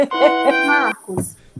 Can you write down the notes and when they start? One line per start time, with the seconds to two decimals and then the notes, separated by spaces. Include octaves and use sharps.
0.11 E4 B4 F#5 C6
0.50 G5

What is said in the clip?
Marcos,